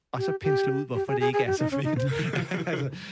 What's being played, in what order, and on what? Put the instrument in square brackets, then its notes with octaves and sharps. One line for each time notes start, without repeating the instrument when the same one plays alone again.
[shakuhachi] G4
G4
G4
G#4
G#4
G#4
G4
D#4
C#4
D#4
C5
A#4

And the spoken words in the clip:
og så pensler ud, hvorfor det ikke er så fedt. altså,